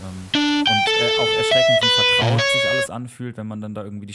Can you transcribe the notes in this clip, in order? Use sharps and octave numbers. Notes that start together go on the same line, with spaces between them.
D4
G5
A4
E5
B4
A#2
C#5